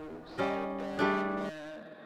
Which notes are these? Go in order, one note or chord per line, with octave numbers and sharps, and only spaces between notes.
G3 C#4 D#5
G3 A3 D4 G#4